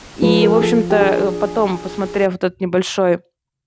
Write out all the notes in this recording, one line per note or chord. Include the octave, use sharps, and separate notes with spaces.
F3 B4
A#4
G#4
F3 A4
G4
D4 G#4